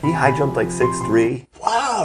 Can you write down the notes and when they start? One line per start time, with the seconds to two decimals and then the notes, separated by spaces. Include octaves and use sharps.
0.03 C3 B5
0.15 G#5
0.23 C3 B5
0.42 F3
0.62 F3
0.81 C3 C6
1.01 C3 C6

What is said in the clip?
He high jumped like six three Wow.